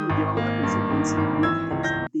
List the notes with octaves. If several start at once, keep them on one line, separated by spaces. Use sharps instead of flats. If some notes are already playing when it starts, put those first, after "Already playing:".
Already playing: D#3 D#6 G6
G#1
A#3
G2
D#3
G#1
E3 E6 G#6
C#2
G6 A#6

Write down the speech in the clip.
nos lleva a una consecuencia muy interesante